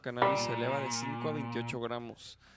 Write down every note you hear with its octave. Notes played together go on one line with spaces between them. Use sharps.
A#2 G3